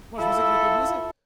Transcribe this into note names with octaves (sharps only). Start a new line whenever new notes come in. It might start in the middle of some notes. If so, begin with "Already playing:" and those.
E4 F4 A4